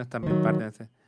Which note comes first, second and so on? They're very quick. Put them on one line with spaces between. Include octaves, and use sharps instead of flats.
F3 D#3 F#3